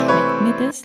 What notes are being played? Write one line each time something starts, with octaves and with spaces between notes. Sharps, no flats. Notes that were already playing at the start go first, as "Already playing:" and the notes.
Already playing: C3 E3 A3 C4 C5 D5
B4 C#5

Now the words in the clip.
Schmeckt mir das?